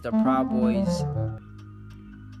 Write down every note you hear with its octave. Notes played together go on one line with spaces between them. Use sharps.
A3
C4
C4
A3
A3
G3
F3
D3
A2